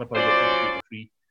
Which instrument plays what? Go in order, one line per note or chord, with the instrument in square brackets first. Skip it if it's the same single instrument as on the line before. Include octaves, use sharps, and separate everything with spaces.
[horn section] F#3 C#4 F4 C5 D5